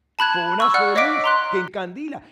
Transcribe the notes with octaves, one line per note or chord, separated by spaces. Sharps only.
A5 B5 F#6 G#6
C#6 E6
D5 F#5 F6 F#6
C#5 D#5 F5 D6 B6 D7
A#5 C6 F#6